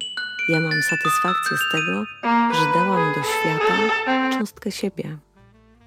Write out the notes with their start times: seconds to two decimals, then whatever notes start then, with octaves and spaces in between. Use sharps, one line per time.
0.01 F#7
0.17 F#6
0.39 D7
0.54 F#6
0.71 A6
0.89 E7
1.05 D#6
1.28 E6
1.46 G6
1.61 F7
1.77 D#7
2.23 A#3
2.53 B4
2.95 G#4
3.25 A4
3.61 A4
4.07 C4